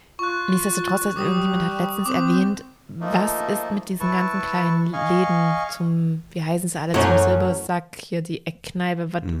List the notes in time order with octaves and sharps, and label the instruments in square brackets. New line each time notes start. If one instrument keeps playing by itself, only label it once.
[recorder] F4 [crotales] C#6 F#6
[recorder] G3 [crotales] D6 D#6
[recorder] C4 [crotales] D6
[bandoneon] F3 A3 A#3 D#4
E4 B4 A5 C#6
D#5 F5 G#5 C#6
[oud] F#2 [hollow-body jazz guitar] F#3 C#4 [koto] A3 A#3 [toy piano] E4 C#5 A5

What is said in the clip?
nichtsdestotrotz, irgendjemand hat letztens erwähnt, was ist mit diesen ganzen kleinen Läden zum, wie heißen sie alle, zum Silbersack, hier die Eckkneipe, what, mhm.